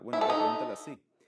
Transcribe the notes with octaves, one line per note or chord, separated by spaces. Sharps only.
E4
A4
D#4